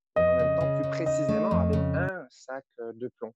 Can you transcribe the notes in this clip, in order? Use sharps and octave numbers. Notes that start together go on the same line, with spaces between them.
F2 D#5
C#3
C#3
C#3
D#4 D#5
A3
F2
C#3